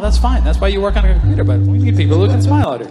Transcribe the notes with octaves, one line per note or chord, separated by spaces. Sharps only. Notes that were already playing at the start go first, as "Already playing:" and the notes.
A#1
G#1
G2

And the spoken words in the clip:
That's fine. That's why you work on a computer. But we need people who can smile at it.